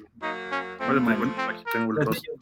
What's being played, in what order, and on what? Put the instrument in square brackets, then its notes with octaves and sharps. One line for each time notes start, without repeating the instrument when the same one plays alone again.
[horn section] F#3 A#3 [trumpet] D#4
[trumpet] C#4
[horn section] F3 A3 [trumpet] C4
[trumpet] C4
A#4